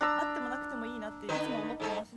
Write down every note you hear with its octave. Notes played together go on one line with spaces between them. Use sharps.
D4 A#5 E6
D3 D#4 B4
G#2 A3 D#4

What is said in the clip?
あってもなくてもいいなっていつも思ってます。